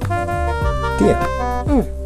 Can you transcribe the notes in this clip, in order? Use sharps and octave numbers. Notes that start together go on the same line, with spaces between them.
F4
F4
A#4
D5
A#4
F4
C5
B3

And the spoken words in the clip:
う。でやん。ううん。